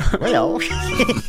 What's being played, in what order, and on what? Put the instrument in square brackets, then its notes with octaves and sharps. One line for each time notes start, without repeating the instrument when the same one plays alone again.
[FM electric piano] E4 B4 D5
D6
[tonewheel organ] D2 F#4 F6 [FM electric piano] A#5
[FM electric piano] C#2 A2 C#5 [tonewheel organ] D6